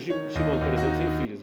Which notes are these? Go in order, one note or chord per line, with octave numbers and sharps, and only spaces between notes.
D#3 C#5
D#2 D#5
D#4
D#2 F#4
F#4
D#3 D#4
D#4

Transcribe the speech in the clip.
Shimon, por exemplo, sem filhos.